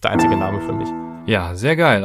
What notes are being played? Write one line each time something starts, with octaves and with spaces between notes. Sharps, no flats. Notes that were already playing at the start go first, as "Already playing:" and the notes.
E2 A5